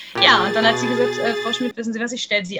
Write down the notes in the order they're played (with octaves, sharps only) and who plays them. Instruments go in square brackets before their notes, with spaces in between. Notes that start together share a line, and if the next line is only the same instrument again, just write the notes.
[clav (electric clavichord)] A#2 G4 [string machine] G#4 A6
[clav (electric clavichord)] B2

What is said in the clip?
Ja, und dann hat sie gesagt, äh, Frau Schmidt, wissen Sie was, ich stelle Sie